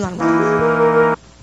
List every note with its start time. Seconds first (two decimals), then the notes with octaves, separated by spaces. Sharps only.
0.19 E3 A#3 D#4 E4
0.39 G#4
0.59 A#4
0.78 A#4
0.93 A#4